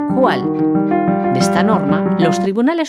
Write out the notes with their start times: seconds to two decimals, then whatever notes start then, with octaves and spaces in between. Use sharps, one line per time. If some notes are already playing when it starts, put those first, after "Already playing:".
Already playing: D4
0.10 G3
0.26 F#4
0.42 D#3
0.59 D#3
0.75 G3
0.91 F4
1.08 G3
1.24 F4
1.40 G3
1.57 G3
1.73 G3
1.89 G3
2.06 F#3
2.22 F4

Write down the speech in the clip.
cual de esta norma, los tribunales